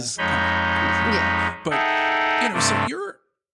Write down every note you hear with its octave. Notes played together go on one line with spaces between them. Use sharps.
F2 G#3 D#4 C#5 B5 G6
D#4 G#4 A4 E5 F#5 G5
G2 C3 A3 D4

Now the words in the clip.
is kind of cool for me. Yeah. But you know, so you're